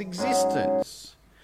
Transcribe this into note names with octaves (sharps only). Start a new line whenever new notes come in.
G#2 C#3 F#3